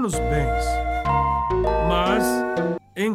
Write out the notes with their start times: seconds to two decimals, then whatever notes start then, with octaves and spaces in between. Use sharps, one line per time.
0.13 A#1 D#3 F5
1.05 C#2 A#5 C6
1.50 A1 F#4
1.64 A#3 G4 D#5 A5
2.06 B3 F#4
2.57 E3 F3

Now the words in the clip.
nos bens, mas em